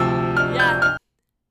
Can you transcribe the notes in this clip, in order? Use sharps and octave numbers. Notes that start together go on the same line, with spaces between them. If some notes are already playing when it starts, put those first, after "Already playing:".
Already playing: D2 C3 F3 E6
F6
G6
F6